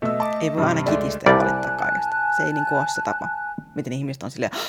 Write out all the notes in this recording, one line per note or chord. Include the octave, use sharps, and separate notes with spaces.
B2 A3 D#5 E6
A5 D6
G2 C3
D2 G#3 A4 D5 E5
C2 G3 D5 G#5 A5 F#6